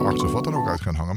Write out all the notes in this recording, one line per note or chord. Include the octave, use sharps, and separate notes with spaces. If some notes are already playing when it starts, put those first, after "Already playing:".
Already playing: D3 F#3 B3 C#6
C#6
A5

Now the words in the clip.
arts of wat dan ook uit gaan hangen.